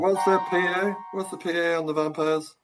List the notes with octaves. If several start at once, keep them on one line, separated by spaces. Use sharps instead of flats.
F#5 G5 A#5 C6 C#6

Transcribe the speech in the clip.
what's their PA? What's the PA on the vampires?